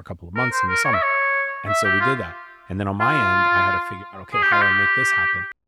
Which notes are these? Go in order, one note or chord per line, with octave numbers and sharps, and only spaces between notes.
A#4
C5
A#4
C#5
E5
C#5
E5
G4
F4
F4
G#4
G4
F4
G4